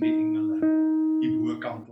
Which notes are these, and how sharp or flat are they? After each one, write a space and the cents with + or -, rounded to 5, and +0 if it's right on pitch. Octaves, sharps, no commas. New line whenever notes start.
D#4 +15
D#4 +15